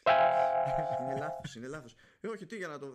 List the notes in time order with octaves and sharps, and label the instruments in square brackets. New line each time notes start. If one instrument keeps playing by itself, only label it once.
[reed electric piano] C5 E5 F5 G5 G#5